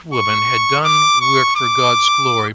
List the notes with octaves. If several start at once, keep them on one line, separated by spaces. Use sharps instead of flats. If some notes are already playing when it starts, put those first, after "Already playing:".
C#6
D6
C#6
D6